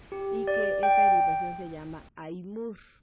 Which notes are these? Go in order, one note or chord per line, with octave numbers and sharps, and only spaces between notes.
G4
D5
G5